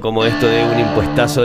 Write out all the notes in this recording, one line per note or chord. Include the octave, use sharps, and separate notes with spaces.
D2 D4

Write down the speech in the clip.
como esto de un impuestazo